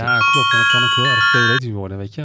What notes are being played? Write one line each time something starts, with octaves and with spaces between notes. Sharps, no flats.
F6
C#6
G7
G#6
F#7
F#7
A6
F6
G6